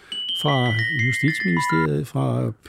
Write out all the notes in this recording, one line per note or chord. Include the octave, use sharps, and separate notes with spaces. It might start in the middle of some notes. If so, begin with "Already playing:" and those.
F#7
G7
B6
B6
A#6
C7
A6
A6
B5
F6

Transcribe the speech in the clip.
fra Justitsministeriet, fra